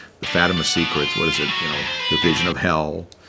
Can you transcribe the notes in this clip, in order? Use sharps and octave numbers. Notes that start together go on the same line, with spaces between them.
G2
D5
F#5
B2
F4
G3
F#3
F2
C5
B4
B2
C4